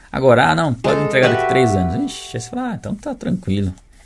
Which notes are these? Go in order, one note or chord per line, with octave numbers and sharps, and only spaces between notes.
G#3 A4
F#4 G4 B4 E5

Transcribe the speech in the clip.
Agora, ah, não, pode entregar daqui três anos. Ixi, aí você fala, ah, então tá tranquilo.